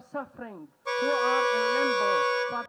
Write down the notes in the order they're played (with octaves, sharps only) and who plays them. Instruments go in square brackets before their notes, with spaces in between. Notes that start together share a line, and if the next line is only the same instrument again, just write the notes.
[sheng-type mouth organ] B4 C#5 C#6 D6